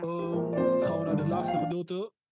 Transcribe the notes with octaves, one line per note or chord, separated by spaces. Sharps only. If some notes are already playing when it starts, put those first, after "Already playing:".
G4
A#1 A#4
D5
A#2 F3 C4 C5
G1 D5
G2 D3 G3 D4
A#1 G5
G5
F5
D4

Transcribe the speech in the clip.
Ehm, gaan we naar het laatste gedeelte.